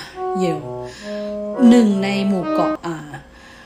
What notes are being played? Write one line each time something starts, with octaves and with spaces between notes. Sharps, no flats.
F#4
B2
G#3
F#3 B4
C3 A3
G3 D#4